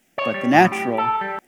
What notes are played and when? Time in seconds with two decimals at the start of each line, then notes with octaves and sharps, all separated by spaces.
0.18 C#5
0.34 G3
0.53 A2
0.72 G4
0.98 A4
1.21 G3